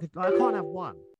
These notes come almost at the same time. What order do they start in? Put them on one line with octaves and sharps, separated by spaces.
C#5 G4 F4 B4 G5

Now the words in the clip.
con- I can't have one.